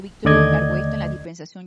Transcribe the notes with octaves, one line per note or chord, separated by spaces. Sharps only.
D#2 D3 A3 D5 D#5 G#6